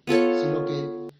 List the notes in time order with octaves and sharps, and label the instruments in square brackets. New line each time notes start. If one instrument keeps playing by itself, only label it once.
[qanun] B3 F4 A4 C#5